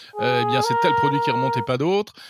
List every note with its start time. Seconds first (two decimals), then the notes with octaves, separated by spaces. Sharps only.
0.16 G#4
0.64 A#4
1.12 A#4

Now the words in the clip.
eh bien c'est tel produit qui remonte et pas d'autres.